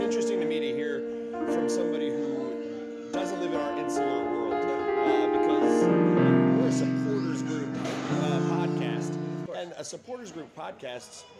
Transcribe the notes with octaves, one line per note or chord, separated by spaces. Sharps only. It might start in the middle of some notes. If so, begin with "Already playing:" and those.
Already playing: A#3 D4
F4
D#4
A#3 D4
D4 F4
D4 F4
F4 G#4
F4 G#4
F4 G#4
G#4
G4
F4 G#4
D#4 G4
F4 G#4
D#4
A#3 D4
F3
D#3 G3
C3 D#3
D3 F3